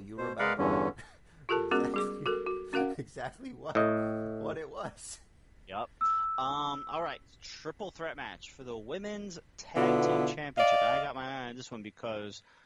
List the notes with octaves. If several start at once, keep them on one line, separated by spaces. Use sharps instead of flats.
B2 C5
G#3 A#4 B4 D5 F5 F#5
E2 G2 D3 E3 C#4
F4 G4 A4 A#4 A5
G#3 B3 C#4 F#4 G#4 A#4
G3 G#4 D6
F#4 A4 A#4
F#4
C#4 F#4 A#4 F5 F#5
A2 D#5
E6
B2 D3 B3 E4 F4
D5 D#5 F5